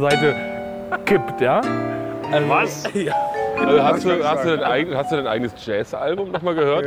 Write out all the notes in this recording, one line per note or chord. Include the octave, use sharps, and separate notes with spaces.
G3 A#3 F#5 G#5
F4 G5
A#2 D4 E4 G4 E5 F5
D3 D#4 A#5
D5 E5 G#5 A5
A4 C#5 G5
G#3 C4 D4 F4 F5
F#5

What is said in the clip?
Seite kippt, ja. Also, Was? Ja. Also hast, du, ich hast, du dein eigen, hast du dein eigenes Jazz-Album nochmal gehört